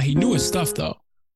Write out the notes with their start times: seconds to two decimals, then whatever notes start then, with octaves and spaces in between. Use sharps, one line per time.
0.10 C4
0.16 F3 B3 C#4
0.34 G#3
0.52 G#3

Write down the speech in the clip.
He knew his stuff though.